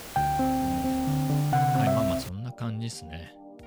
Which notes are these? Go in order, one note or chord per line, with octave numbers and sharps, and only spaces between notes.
D2 G5
C4
D2
C4
D3
D3
C3 F#5
C4
E5
C2